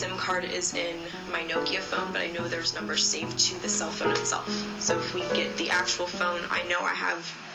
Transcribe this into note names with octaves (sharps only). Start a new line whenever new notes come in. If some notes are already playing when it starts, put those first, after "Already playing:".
Already playing: B2
F#3
D3
F#3
D3 A4 B4
F#3
B2
G#3
B2
G#3
B2 G#4 A#4
G#3
B2 A4 B4
D5
G#3 B4 C#5
A#2
G3
A#2